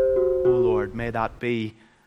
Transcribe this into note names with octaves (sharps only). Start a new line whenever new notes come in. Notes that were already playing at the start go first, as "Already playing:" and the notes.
Already playing: G4 C5
F#4
F#4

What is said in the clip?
O Lord, may that be